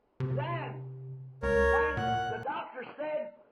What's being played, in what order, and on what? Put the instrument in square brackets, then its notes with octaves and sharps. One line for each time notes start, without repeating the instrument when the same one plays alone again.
[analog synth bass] C3
[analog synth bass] C#2 [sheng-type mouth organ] A#4 C#5
[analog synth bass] A#2 [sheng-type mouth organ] F#5